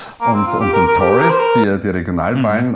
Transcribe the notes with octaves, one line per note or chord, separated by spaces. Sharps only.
A#3
C4
F4
G4
A#4
A#4
G4
G4
A#4
C5
A#4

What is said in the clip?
und, und den Tories, die ja die Regionalwahlen mhm.